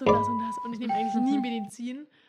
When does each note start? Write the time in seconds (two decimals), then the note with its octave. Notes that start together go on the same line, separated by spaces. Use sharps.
0.07 G#2 D5 B5
0.89 G5